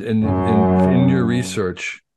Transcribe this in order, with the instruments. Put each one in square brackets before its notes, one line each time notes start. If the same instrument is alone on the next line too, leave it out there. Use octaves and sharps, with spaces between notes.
[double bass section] F#2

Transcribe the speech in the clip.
and in in your research,